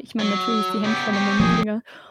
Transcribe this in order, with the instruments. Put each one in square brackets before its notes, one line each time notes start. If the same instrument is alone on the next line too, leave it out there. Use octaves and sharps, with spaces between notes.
[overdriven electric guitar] F#3
[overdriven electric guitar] C#3 B3 [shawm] G4
[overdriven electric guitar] C4 C#4
[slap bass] F3 F#3 A#3 [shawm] G#4